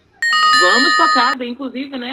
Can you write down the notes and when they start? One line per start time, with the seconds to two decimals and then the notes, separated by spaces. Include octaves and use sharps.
0.22 A#6
0.33 D#6
0.43 D#6
0.53 A6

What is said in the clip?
Vamos tocar, inclusive, né?